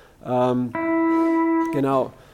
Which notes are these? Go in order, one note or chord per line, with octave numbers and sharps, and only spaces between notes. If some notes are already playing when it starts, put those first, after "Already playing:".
E4